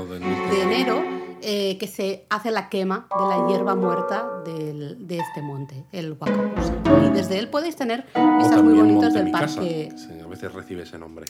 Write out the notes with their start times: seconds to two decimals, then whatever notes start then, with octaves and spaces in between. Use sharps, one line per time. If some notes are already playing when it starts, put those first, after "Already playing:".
0.22 F#3 C4 F#4 A4
3.11 D5 G5 B5 C#6 D6
3.37 B3 F#4 G#4 A#4
3.81 A4 B4 C#5 A5 D6 F6
5.19 A5
6.26 G#3 B4
6.56 A1 F3
6.85 A1 C#3 D#4 C#5
8.15 B3 D#4 B4 F#5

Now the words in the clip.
de enero. Eh, que se hace la quema de la hierba muerta del- de este monte, el Wakakusa. Y desde él podéis tener vistas muy bonitas del parque. que se- a veces recibe ese nombre.